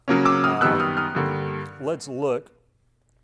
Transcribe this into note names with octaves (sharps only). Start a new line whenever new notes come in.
C#3 F#3 A#3 C#4
D6 E6
D#6 F6
F#2 D#3 G3 B3 E6 F#6
D#6 F6
D#6 F6
G2 D3 G3 A#3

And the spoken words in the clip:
uh, let's look